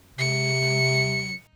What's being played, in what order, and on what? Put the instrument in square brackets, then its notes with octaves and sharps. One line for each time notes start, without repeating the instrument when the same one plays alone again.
[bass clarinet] C3 [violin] C#7